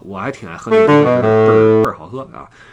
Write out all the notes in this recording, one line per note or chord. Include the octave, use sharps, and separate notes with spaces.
A3
D3
B2
A2